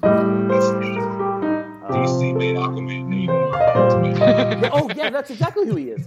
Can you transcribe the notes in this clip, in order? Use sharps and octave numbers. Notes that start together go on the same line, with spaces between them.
A2 G3 D#5
C5
A#4
G4
D#4
C3 F3 G4
A4
C5
F5
D#5
D5
A#2 G3 C5
D#5